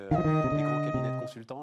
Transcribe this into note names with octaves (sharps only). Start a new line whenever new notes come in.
D#3 F5
F3 D#5
D#3
C3
D3
C3